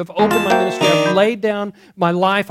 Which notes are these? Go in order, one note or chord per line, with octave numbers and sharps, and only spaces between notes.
E2 G#3
F4 A5
A#3 F#4 C5 E5 G5
D#3 D4 A#5
B5 G6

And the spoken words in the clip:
I've opened my ministry. I've laid down my life.